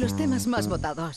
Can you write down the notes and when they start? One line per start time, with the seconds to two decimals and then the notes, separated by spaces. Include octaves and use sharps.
0.03 G2
0.57 G#2
0.70 F1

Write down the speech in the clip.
los temas más votados.